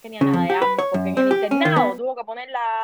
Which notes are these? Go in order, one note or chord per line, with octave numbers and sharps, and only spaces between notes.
C#3
F2
G4
B4
C#5
F#2
C4
G4
C#4
D#3
B3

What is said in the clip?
que ni a nada de alma, porque en el internado tuvo que poner la